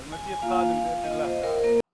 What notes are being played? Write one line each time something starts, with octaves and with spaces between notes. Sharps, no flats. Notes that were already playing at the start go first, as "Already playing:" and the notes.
G#5
A#3 F4 F5
A#3 F4 D#5
C5
A#4
A#3 A#4